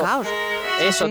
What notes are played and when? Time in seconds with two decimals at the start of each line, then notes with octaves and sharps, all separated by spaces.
0.21 G#3 A#4
0.61 F#4 E5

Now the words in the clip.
un caos. Sí, Eso, sí.